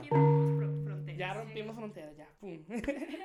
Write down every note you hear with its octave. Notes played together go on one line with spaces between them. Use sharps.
D3 C#4